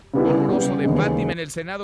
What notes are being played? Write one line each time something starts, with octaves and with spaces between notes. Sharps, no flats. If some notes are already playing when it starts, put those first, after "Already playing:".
C#3 G3 B3 E4
C#3 G3 B3 G4
D#2 C#3 E3 G#3